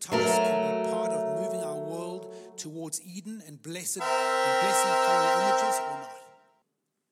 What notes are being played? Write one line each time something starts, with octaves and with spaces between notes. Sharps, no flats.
F#3 A3 A#4
C4 A#4 E5